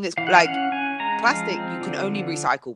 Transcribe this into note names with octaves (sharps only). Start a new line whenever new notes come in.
E3 F5
F#5
F5
C#4 F#5
C#4 G#5
G#3 A#5
F3 F5
C4
D3
F3